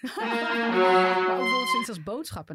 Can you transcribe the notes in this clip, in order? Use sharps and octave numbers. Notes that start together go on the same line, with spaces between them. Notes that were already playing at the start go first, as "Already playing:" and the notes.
A#3
F#3
C6